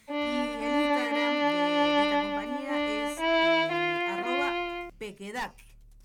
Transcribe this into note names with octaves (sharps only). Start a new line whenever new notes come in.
D4
D4
D4
D4
E4
F4
F4